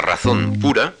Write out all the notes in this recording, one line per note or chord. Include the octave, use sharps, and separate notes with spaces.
G#2 C4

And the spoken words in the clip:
razón pura,